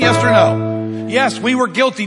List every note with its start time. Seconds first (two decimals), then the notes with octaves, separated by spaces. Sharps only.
0.02 A2 E4 E5